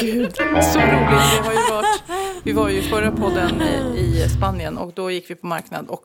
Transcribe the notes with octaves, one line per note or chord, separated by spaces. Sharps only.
D4 D#4
E2 G5 G#5
D2 A#3 G4 G#4 D#5
C#3
G1 E2 D4
A3
D1 B2